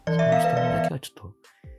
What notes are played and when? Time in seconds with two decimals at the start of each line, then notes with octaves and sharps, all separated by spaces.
0.07 E3 D5
0.19 E5
0.32 B3 F5
0.44 B4
0.57 E3 D5